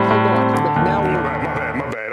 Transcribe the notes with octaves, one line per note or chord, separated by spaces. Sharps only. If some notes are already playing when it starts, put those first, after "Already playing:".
Already playing: A2 G3 C4
A2
C4
D3
D#2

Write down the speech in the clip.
Hold on, but now my bad, my bad, my bad.